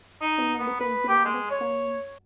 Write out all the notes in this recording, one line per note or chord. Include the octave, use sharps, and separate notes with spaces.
D#4
B3
B4
G4
G#3
C#5